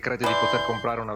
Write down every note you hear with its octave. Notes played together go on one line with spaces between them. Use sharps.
E3 D5 C6 G6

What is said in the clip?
crede di poter comprare una